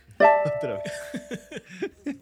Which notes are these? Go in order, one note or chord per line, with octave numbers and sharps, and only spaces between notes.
D5 E5 A5